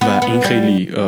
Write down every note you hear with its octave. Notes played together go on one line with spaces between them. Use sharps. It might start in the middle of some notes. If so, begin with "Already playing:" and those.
B3
B3
G3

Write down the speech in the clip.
و این خیلی